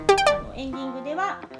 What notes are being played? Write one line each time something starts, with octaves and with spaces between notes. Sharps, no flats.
G4
G5
D5